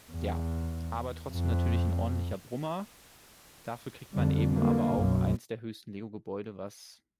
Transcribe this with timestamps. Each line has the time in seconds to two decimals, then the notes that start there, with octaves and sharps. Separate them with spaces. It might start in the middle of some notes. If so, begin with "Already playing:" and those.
0.11 E2
1.32 F2
4.12 F2 D3 G3
4.51 B2 D3 F#3 A#3
4.94 B1 F#2